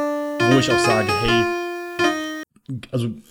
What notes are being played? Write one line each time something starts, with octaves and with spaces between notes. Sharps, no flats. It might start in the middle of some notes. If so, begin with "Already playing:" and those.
Already playing: D4
F4
D#4
F4
G#4
F#4
G#4
F4
F4
D#4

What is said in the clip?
wo ich auch sage, hey, also